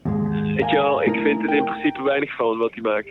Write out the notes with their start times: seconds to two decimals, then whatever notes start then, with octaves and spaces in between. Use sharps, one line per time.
0.05 D#2 G#2 G#3
0.61 A#4 F5 G5 G#5
1.07 A3 D#4 E4 A#4
1.48 A#4 G5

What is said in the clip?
Weet je wel, ik vind het in principe weinig van wat hij maakt.